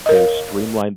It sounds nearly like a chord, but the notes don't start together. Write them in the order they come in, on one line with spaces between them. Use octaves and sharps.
D#5 A#4 C#5 F5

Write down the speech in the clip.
to streamline